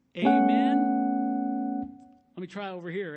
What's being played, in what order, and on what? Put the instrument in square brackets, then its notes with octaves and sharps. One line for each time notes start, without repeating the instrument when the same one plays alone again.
[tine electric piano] A3 B3 C#4 F#5